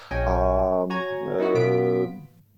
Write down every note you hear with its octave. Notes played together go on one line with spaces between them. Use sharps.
A#1 C#4 D#5 G5 G#5
F#4 C#5 G#5 A#5 G#6
B3 D#4 E4 F#4
B2 B3 F4 B6 D7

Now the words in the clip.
A eh,